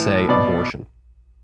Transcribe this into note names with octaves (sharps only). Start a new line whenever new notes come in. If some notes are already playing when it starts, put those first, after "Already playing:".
Already playing: A2 E3
B2 D5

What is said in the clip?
say abortion.